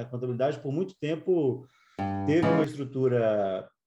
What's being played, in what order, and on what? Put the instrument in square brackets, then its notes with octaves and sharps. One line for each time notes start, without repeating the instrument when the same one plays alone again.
[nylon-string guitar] G2
C#3 E3 F3 G#3 G#4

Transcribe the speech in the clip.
A contabilidade, por muito tempo, teve uma estrutura